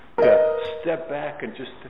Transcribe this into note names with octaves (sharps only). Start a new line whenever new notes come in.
A#4 B4 D#5